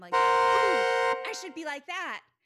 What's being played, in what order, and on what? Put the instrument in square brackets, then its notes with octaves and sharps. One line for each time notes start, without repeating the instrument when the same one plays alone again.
[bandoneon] A#4 C5 F#5 A#5 C6